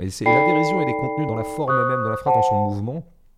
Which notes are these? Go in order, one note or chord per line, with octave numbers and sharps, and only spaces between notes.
D#4 A4 D5 G5 B5 C7
C5 C#6 D#6 F#6
C5 F#5 A5